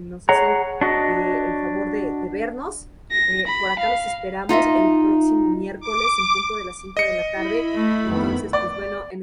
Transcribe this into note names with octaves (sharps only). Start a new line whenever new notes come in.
G#4 C#5 F#5 A#5
D4 F#4 D#5
A#6
B5
F5
D#4 F4 D#5 E5
D6
D#5 C#7
E4 B5
A3
F2 D#3 B3
D5